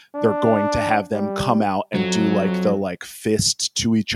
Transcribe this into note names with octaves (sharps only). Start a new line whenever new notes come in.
D4
G3
F2 F#3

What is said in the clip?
they're going to have them come out and do like the like fist to each